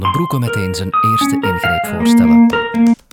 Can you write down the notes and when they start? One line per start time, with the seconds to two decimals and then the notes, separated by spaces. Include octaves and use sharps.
0.05 C6
0.47 A#4
0.94 D#6
1.21 C#4
1.43 A#4
1.64 F5
1.84 G#3
2.00 A#3
2.23 A#3
2.53 A#4
2.74 A#3